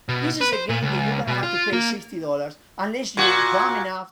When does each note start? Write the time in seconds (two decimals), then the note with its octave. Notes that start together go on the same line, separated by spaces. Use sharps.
0.09 B2
0.41 B4
0.53 C5
0.69 A#2
0.82 C#2
1.27 B2
1.43 F4
1.73 A#3
3.17 A#2 F#4